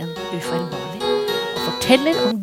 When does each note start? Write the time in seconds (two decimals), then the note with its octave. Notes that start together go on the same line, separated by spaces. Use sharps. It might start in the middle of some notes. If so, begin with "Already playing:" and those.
Already playing: A#4
0.16 F#3
0.44 B2
0.72 F#3
1.00 B2 G#4
1.28 F#3 A#4
1.56 B2 B4
1.84 F#3 C#5
2.12 B2 B4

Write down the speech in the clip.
den ufeilbarlig. Og forteller om